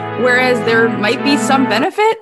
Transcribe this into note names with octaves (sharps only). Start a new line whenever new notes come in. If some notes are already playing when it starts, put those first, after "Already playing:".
Already playing: A2 E3 B3 G#4
G#4
B2 G#3 B3
A3 A4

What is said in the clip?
Whereas there might be some benefit.